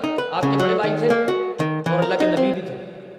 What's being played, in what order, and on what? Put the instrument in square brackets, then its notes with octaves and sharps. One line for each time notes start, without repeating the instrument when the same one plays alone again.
[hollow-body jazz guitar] D#4
B4
C#3
F#3
D#3
A#3
F#4
D#3
E3
A#4
D#4
C4